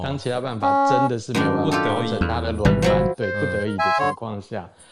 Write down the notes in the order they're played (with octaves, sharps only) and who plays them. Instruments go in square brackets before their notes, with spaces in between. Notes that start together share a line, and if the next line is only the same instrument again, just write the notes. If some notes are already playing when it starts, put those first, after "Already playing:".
[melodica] C#4
[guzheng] F#2 D#3 D4
F4 G4 A4
[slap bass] E2
[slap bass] G#1 B2 G3 [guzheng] E3
[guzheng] F3 F#3 E4
[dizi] C5
A#4
[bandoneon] E5 G#5 [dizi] C6
[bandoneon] D3 C#5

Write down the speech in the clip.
当其他办法真的是没有办法调整他的轮班，对，不得已的情况下，